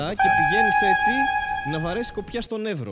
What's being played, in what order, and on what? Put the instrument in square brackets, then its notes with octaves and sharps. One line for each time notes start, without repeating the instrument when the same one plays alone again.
[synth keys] G5 [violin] G#5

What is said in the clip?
αυτά από και πηγαίνεις έτσι να βαρέσεις σκοπιά στον Εύρο.